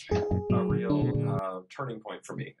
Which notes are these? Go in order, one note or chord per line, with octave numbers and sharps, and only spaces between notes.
F2 G#2 G#4
F#2 A#2
G#2 B2 F#3
A#2 D3
D3 D4
B2
A#2 D3